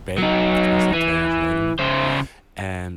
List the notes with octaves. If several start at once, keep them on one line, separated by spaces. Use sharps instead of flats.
F#3 D#4
E3
C#3 C5